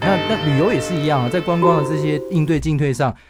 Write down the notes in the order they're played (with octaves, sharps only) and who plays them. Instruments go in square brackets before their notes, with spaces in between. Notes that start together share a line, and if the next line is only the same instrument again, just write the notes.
[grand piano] G1 D#4 A6 [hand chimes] G4 D#5 [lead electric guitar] A4 [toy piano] A5
[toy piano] E4 F#4 [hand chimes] G4 C5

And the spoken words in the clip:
那那旅游也是一样啊，在观光的这些应对进退上，